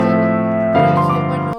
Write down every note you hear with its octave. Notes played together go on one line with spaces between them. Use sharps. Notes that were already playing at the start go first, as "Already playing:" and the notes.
Already playing: A2 F3 A3 C4 E5
G2 D3 F3 F5
C6
D6